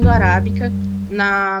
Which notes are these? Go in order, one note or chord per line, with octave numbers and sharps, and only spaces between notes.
F#2 G3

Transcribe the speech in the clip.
do arábica na,